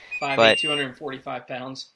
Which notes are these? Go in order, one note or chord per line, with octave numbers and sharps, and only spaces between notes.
D#7
D7
C7
D7
F7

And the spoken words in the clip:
Five But- eight, 245 pounds.